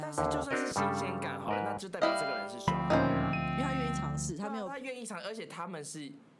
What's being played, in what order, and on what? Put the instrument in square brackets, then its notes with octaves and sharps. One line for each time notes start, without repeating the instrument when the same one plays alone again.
[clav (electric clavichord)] D#2 D3
C4 D4 F#4 A#4 D#5
G2 C#3 G3 A4
G#2 A#4 B4
[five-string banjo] G3 E4 D#5 [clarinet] F5
[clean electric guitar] D2 F3 B5 [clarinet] C4
[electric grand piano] D#2 A#2 C#4 [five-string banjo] D#4 E4 C5
[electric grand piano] D#7